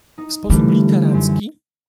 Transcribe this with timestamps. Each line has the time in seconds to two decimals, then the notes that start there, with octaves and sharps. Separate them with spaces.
0.18 D#4
0.50 D3 E3 G3 A3
1.10 F#2 C4